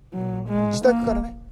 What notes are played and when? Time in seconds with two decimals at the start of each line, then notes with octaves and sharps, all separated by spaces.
0.13 F#3
0.48 G#3
0.85 A#3